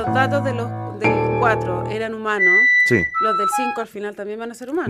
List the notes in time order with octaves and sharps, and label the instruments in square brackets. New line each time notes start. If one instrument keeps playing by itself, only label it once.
[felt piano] A1 F#5
D#1 D#3 G3 A4 G#5 D7
[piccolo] B6
E6
G#5